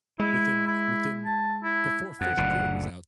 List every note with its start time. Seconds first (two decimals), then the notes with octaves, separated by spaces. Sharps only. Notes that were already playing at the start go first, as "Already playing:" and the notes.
0.19 G#3 E4
0.67 E4
1.25 A5
1.63 E4
2.21 F2 F#5
2.37 F#1 D2 A#2